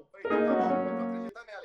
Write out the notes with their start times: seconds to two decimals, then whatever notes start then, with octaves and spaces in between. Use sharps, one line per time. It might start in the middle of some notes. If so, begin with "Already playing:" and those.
0.25 A#4
0.30 A#3 D#4 G#4
0.50 C#4 F#4
0.59 F#3
0.70 C#4
0.90 A#3